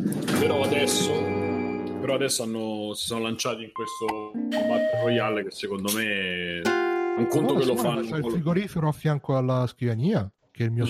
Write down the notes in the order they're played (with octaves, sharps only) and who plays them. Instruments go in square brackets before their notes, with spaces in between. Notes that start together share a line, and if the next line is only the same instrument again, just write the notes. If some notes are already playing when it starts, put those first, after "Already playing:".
[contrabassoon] B1 [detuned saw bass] G2 [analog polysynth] B3 D7 [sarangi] G#4
[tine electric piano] C6
A#3 C4 D4
[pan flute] D#5
[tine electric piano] A#2 G5
[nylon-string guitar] F4 G4 F#5